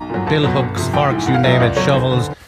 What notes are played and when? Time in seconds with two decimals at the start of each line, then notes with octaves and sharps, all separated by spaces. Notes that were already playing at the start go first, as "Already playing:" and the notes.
Already playing: B1 A#5
0.10 A#2 F#3
0.27 C#2 A5
0.44 B2 F#3
0.60 G1
0.77 F2 C3
0.94 A#1 G5
1.09 G#2 E3
1.26 C2 F#5
1.34 F5
1.43 A#2 F#3 E5
1.51 D#5
1.60 C#2 D5
1.77 B2 F#3 C#5
1.93 F1 C5
2.11 D3